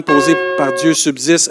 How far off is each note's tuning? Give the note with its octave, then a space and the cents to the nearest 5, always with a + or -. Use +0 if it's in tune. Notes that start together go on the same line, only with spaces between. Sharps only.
F#4 +0 C#5 -40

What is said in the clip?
posé par Dieu subsiste